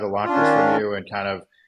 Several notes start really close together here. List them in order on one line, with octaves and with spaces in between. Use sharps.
F4 D4 C#4 D#3